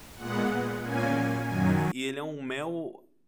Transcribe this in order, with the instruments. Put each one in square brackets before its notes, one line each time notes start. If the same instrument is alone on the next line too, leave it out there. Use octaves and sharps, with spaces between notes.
[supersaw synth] A#2 G#3 B3 F#5
A#2 A#3 C#4 G#5
F#2 D#3 F#3 G#5